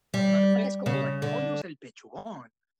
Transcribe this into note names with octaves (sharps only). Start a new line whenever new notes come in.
G3
C#3
D3